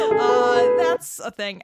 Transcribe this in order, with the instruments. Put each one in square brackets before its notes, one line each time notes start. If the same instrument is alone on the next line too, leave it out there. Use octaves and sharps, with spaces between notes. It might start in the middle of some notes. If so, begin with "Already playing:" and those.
Already playing: [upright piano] A4
G#4
B4
B4